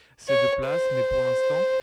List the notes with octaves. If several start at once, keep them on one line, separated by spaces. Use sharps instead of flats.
C#5
C5